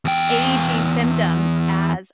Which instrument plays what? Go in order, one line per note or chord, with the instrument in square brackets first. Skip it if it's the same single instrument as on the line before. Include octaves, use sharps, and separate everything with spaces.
[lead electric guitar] E2 G5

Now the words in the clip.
aging symptoms as